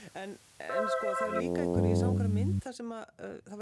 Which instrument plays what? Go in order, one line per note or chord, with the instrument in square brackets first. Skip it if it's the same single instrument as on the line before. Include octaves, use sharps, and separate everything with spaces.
[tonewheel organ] C5 E5
[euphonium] F2
[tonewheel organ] G2